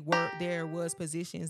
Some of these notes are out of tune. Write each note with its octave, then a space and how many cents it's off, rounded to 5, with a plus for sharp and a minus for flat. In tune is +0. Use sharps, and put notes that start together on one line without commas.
G4 +0 A#5 +5